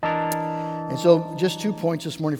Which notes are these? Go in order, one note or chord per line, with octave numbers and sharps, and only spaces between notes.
E3 D4 A#4 D#5 A5